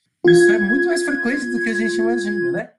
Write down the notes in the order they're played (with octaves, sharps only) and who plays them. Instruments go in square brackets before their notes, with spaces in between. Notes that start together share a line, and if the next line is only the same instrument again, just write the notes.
[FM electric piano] F4 G#6